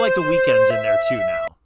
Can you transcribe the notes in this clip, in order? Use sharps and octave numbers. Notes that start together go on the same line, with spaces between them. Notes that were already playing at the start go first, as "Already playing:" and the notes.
Already playing: C5
E5